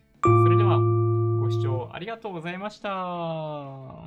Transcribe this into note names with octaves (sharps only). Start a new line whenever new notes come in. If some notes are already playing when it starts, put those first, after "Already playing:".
A2 F4 D6